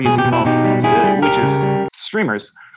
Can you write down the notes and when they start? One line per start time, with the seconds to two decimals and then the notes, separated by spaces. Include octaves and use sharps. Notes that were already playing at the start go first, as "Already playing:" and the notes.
0.05 B2 G#4
0.18 G4
0.25 B2
0.33 E4
0.45 B2 D#4 G4
0.65 G3
0.83 G3 E4 G#4
1.04 G3
1.22 G3 G4 A#4
1.42 C#3
1.62 G3